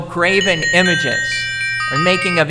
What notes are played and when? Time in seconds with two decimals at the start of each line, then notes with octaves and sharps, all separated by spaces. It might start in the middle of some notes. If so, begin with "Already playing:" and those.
0.25 A#6
0.41 F#7
0.63 A#6
0.86 G6
1.12 A#6
1.32 D7
1.61 D7
1.80 D#6
1.96 D#6
2.22 C#7